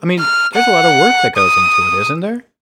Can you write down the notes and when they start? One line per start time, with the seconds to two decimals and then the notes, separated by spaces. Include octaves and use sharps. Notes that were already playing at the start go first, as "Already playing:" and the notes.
0.19 F6
0.55 F#5
1.37 D#6